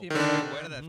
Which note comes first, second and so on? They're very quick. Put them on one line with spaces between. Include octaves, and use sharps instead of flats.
D#3 D3 D4